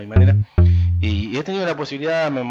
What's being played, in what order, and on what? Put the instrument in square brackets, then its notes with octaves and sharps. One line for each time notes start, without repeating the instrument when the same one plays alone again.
[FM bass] F#2
G2
G#2
F2